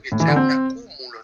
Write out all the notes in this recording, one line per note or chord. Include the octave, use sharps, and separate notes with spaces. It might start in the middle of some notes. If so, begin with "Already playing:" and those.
A2
E3
D3
C4